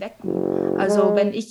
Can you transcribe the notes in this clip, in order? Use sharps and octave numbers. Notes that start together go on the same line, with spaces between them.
F#1
G#3